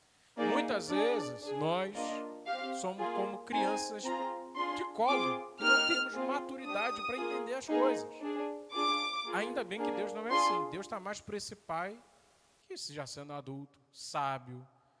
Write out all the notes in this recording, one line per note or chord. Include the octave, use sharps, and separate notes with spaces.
A#3 D#4 G#4 D5
D4 G#4 D5
D4 G#4
A#3 D4 F4 D#5
G4 F5
C4
A#3 F4 G#4
C4 D#4 G#4 G#5
C4 F4 G#4 A#5
D4 F4 G#4 C6
C4 F4 G#4 D6
A#3 D#4 G4 F6
C4 F4 G#4
D4 G4 D#6
A#3 F4 G#4
A#3 D#4 G#4
D4 G#4
D4 F4 G#4 D6
A#3 F4 G#4
A#3 D4 G#4
D4 F4 G#4 C6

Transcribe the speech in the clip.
Muitas vezes nós somos como crianças de colo, que não temos maturidade para entender as coisas. Ainda bem que Deus não é assim. Deus está mais para esse pai que já sendo adulto, sábio.